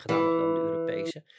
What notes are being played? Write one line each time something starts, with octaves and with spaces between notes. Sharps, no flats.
E3